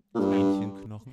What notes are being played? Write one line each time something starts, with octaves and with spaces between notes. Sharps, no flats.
A#2
G2